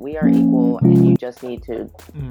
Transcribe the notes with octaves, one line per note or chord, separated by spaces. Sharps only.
F3 A#3 C#4
C3 F3 G#3 C#4 F4